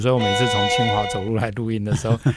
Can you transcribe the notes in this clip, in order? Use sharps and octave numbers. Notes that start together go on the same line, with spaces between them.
B4 F#5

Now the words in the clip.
所以我每次从清华走路来录音的时候，